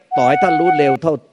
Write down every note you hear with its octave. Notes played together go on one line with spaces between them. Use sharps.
F#5